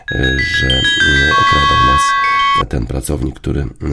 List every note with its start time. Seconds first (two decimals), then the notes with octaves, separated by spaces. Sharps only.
0.08 G#6
0.23 G#6
0.39 B6
0.54 G#6
0.70 G7
0.84 G#6
1.00 G6
1.16 B6
1.31 C#6
1.47 B6
1.62 C#6
1.77 C#6
1.93 G6
2.09 G6
2.24 C#7
2.39 G7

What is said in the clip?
że okradał nas ten pracownik, który